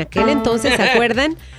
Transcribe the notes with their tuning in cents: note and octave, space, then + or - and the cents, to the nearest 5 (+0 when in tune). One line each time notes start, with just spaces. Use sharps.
A3 +20 A4 +0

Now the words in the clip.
aquel entonces, ¿se acuerdan?